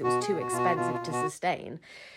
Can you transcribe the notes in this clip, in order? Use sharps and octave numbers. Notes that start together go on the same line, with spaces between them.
B2 F#4
G#4
B2
F#4
B2 F4
F#4
B2 F4
F4
B2
F#4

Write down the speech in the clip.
it was too expensive to sustain.